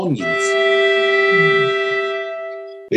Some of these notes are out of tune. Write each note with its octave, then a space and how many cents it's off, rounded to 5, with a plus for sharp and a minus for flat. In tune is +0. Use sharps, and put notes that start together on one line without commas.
G4 +0 E5 +0